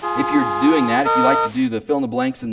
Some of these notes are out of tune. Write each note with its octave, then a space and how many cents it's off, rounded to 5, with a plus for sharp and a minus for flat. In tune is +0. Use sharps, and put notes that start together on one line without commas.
F4 +0 G#4 +0 G#5 +45
A#4 -35 D#5 +0